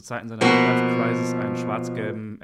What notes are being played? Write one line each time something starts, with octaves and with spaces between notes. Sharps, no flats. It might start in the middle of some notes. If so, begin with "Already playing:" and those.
B2 F3 A#3 B3 F#4